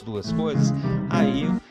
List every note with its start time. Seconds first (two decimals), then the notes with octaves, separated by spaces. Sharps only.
0.24 A2 E3 A3
0.54 C#3 E3 G#3
0.82 E2 C3 D#3 G3
1.11 C2 B2 G#3 C#4 F4
1.41 F#3 A#3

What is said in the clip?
duas coisas, aí